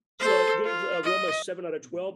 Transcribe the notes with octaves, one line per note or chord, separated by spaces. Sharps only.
A4 C5
F4
D#5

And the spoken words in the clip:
so it gave uh, Roma seven out of twelve.